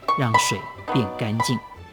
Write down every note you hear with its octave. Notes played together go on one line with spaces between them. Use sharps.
C#6
B5
F#3 B3 D#4
B5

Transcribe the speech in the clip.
让水变干净。